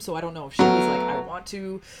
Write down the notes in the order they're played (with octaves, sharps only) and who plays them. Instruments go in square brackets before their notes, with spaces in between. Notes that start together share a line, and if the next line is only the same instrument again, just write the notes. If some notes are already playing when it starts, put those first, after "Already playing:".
[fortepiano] F#3 [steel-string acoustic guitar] A3 B3 A#4